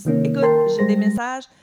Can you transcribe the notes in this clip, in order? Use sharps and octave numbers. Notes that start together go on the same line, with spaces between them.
C3 D#3 A#3 C#4
A#4 G5 A5 C6
G3 G#3 C5 A#6